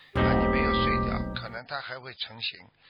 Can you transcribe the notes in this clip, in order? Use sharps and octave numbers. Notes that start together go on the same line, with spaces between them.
D#1 B1 A3 C4 D#4 G4